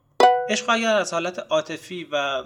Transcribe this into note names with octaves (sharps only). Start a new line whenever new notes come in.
B4 F#5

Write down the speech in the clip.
عشق اگر از حالت عاطفی و